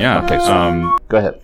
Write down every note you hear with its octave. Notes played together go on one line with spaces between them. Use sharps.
F4
C#6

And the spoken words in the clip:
Yeah, Okay. So um, go ahead.